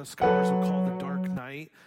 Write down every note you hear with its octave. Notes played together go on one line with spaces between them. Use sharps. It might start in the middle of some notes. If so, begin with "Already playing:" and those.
F#3 A4 B4 F#5